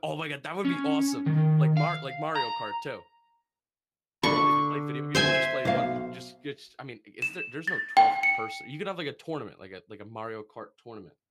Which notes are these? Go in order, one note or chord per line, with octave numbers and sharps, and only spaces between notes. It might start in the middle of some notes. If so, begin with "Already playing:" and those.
C#4
D#3
F5
A#5
D3 A5 B5 C#6
C5 E5 G#5
B1 F5
E7
A6
G5
C#7